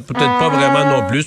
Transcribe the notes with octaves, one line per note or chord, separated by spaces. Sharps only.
B3
C#4